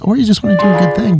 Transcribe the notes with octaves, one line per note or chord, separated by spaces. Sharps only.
D5
G#4 C6
F4 B4 B5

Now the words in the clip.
or you just want to do a good thing,